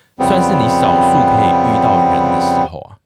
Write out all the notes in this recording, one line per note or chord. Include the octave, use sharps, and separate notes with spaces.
F2 C#3 G3 B3 C4